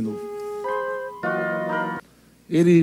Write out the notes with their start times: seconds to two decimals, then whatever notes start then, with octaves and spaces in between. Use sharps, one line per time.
0.03 G#4
0.64 C5 B5 C6
1.23 E3 F#3 A#3 F4 F#4 D#5
1.69 D#4 A#4 B5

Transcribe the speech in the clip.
novo. Ele